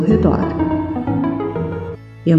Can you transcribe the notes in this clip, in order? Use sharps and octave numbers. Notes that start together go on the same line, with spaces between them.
E2 C#3 E3 F#4
E4
F#2 E3 D#4
D#4
B3
G#2 E3 C#4
E4
G#4
F#2 E3 A#4
A#4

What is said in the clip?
redor. Eu